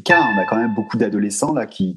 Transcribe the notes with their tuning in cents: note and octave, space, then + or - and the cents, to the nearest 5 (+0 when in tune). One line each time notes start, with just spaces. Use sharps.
A5 -15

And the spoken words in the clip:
cas. On a quand même beaucoup d'adolescents là qui,